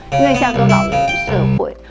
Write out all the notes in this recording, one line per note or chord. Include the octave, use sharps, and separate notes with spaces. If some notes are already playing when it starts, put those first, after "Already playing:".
C#3
B3
C2
E4
C#3
G5
C2